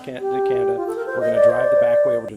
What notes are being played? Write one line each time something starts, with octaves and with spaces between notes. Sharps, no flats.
G4
F4
A4
A#4
C5
D#5
D5
C5
D5